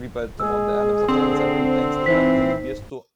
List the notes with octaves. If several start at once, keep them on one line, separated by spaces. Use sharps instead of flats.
G#3 G#4 E6
D3 C4
E3 D#4 C5 B6